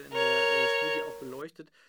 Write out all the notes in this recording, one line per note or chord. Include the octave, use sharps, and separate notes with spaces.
A#4 C#5